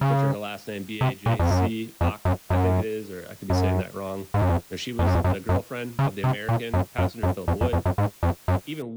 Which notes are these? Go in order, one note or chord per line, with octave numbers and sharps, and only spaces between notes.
C#3
C3
A#2
F2
F#2
F2
F#2
F#2
F#2
G#2
F#2
F2
F2
F#2
F2
F#2
F#2
C#3
C3
A#2
F#2
F#2
F#2
F2
F2
F2
F#2
G#2
F2
F#2